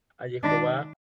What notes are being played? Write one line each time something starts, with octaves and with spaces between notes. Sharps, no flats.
D#3 G#3 D4 D#4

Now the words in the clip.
a Jehová,